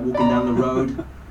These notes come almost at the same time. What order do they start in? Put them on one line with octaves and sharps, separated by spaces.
D5 B5 A#5